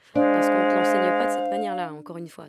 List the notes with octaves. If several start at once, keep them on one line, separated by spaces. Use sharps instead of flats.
G#3 D4 C5 F5